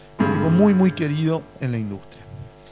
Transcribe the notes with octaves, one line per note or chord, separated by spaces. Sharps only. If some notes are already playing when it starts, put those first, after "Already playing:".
G2 D3 G#3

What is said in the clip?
Un tipo muy, muy querido en la industria.